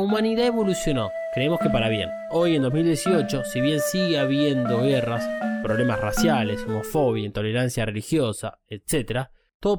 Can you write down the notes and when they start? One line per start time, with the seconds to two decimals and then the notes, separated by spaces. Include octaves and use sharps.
0.09 A3 E5
1.61 G#3
2.38 D#5
2.56 C5
2.69 D#5
2.75 D5
2.94 D5
3.06 G#3
3.14 G3
4.65 G#3 D#5
4.91 D5
5.16 A#3 D#5
5.41 A3 D5
5.66 C#5
5.91 C5
6.17 A3 B4
6.42 B4
6.67 A4
6.93 G4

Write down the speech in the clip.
humanidad evolucionó, creemos que para bien. Hoy en 2018, si bien sigue habiendo guerras, problemas raciales, homofobia, intolerancia religiosa, etc., todo